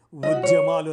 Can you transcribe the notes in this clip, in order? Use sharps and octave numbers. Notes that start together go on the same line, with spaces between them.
D#5
F#4
C#5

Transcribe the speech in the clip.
ఉద్యమాలు